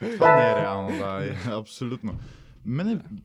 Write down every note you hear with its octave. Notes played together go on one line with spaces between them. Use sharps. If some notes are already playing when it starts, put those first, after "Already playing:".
B4 E5 A5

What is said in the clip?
Това не е реално, да, е, абсолютно. Мене